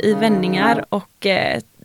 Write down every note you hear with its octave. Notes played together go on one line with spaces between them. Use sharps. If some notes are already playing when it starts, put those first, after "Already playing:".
Already playing: D#3
C#3
C#3
C#3
C#4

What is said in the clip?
i vändningar och eh,